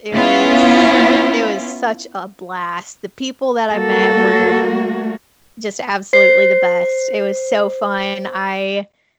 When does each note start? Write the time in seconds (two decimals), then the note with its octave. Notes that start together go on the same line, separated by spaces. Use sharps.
0.13 B3 C#4 E4 F4
3.73 G3 A#3 F#4 A4
4.68 A3
6.13 C5 C7